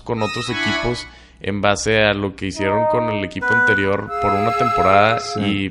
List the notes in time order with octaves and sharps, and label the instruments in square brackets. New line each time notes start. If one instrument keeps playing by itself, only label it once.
[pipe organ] D#6 E6 A#6
D4 E4 F#5 G#5 B5 C#6
[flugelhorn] D#4
[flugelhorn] B3 [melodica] B4
[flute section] G#4 F5 E6